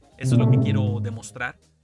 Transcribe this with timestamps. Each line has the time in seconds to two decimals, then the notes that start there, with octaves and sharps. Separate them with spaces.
0.23 C3
0.32 A#2
0.40 A3
0.48 C3
0.57 G#2